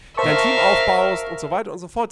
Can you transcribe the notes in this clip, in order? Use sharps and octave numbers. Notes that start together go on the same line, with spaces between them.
A#4 C5 E5 F5 A5 C#6